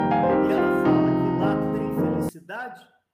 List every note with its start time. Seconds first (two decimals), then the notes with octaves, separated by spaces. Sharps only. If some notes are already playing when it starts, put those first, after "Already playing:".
Already playing: F1 D#2 D#3 G3 A#3 G5 A#5
0.11 F5 G#5
0.23 C5
0.29 D#2 D#3 G3 C4 G4 A#4
0.58 F4
0.85 C#2 C3 F3 D#4
1.41 D#2 D#3 G#3 C4
1.97 F1 F2 D#3 A#3